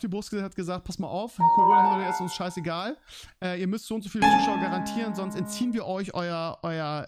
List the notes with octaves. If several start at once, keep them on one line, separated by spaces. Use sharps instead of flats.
A#5
G3
F#5
A5
F5
G#3 C#4 G#5 A5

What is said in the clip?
die Brust gesetzt, hat gesagt, pass mal auf, Corona hin oder her ist uns scheißegal. Äh, ihr müsst so und so viele Zuschauer garantieren, sonst entziehen wir euch euer, euer,